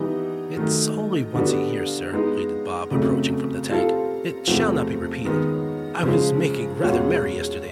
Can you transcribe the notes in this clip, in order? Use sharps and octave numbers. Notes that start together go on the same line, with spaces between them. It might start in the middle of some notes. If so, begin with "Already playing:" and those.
Already playing: E3 G3 B3 D#4
D#3 F#3 A3
D3 G3 B3 D4 F#4
G#3 B3 D#4
F2 C#3 F#3 A3
G3 C4 F4 A4
E2 C3 F3 A3
D#3 G#3 B3
C#3 F3 G#3
E2 B2 G#3 C#4 F4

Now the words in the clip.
It's only once a year, sir, pleaded Bob, approaching from the tank. It shall not be repeated. I was making rather merry yesterday,